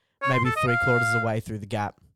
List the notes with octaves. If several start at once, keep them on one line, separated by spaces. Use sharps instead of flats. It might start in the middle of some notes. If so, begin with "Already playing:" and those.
C#5
C6
A4
D#5
F5